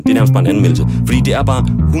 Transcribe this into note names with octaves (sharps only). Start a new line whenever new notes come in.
C4
C3
D4
B2
A#1
C2
G#1
A#1
D#2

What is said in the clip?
Det er nærmest bare en anmeldelse. Fordi det er bare